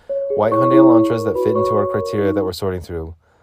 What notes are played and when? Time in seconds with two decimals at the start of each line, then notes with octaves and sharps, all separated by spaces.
0.09 C#5
0.30 G#4
0.51 E4 C#5 C#6
0.72 E4
0.93 C#5
1.14 A#4
1.34 F#4 B4 B5
1.55 F#4 C#5 C#6
1.76 C#5
1.97 A#4
2.18 D#4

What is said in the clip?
white Hyundai Elantras that fit into our criteria that we're sorting through.